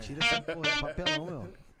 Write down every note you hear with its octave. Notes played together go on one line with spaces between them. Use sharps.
A#3
D4
D#4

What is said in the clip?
Tira essa porra de papelão, meu.